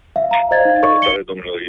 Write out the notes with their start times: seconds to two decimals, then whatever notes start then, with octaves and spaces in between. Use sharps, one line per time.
0.16 E5 F5
0.31 A#5
0.51 C5 D5 D#5 F5 G#6 A6
0.65 D#4
0.83 C#6
1.02 C#7 G7